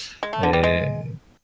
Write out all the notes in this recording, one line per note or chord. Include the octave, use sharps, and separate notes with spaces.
G#3
A3
D3
G3
G#3